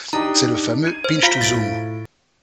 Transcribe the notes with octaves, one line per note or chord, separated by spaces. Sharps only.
D4 D#4 G4 A#5
G#6 D#7
C5
F4 F5 B5 B6
A2 A6 D7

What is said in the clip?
C'est le fameux pinch to zoom.